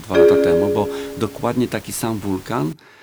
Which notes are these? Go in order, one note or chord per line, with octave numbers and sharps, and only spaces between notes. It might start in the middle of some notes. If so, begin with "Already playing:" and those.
C#4 F4 G#4 D5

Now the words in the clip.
dwa lata temu, bo dokładnie taki sam wulkan